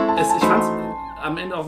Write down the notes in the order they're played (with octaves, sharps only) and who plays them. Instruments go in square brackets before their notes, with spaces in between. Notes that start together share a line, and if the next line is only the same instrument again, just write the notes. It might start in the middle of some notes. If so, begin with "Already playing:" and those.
Already playing: [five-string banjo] G#3 C4 E4 A4 [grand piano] C#6
[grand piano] A5
G#5
A5
[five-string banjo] E3 A3 D#4 F#4 C5 [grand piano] C6
[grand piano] A5
C6